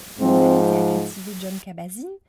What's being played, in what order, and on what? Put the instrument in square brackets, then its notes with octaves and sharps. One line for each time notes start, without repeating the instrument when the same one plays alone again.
[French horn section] G#2 F3 C4